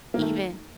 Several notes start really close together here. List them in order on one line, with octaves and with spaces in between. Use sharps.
A#3 D#3 A3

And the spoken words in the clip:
even need.